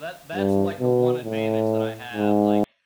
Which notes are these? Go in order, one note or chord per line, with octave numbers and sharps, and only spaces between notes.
G2
B2
A2
G#2